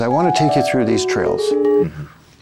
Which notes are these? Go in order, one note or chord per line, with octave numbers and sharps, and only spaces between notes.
G#5
F#5
E5
D5
F#4
A4
G#4
D4
G#4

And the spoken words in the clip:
"I want to take you through these trails." Mm-hmm.